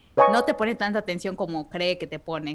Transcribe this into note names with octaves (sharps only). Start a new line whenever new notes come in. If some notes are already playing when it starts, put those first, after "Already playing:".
B4 C#5 D#5 G#5 B5 C#6